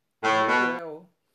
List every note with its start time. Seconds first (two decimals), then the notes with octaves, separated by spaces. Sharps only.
0.23 A2
0.48 B2